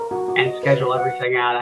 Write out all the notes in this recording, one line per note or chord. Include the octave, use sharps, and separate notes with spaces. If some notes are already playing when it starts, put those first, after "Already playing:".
Already playing: A#4
F#4
F#4
D#5
B4
F#4
F#5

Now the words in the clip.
and schedule everything out.